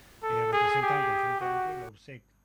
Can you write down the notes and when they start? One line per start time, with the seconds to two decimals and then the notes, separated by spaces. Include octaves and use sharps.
0.23 A4
0.53 G#4
0.82 G4
1.41 F#4